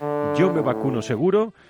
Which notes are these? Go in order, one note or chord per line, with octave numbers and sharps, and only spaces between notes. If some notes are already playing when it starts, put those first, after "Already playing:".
Already playing: D3
A2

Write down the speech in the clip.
Yo me vacuno seguro